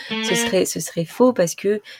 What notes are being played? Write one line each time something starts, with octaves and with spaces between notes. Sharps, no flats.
A3
A#3